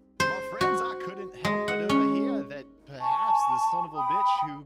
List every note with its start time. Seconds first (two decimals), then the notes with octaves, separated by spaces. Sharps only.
0.20 C5
0.61 F#4
1.45 G#3
1.68 F#5
1.89 C#4
3.00 G#5 A5 C#6
3.96 G5 B5 D#6